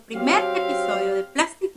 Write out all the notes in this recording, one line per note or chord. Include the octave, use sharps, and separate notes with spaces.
F#3 C4 G4 F5